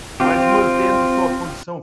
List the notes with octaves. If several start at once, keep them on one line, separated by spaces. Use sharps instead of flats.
C4 F4 G4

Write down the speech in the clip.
mas mantendo sua posição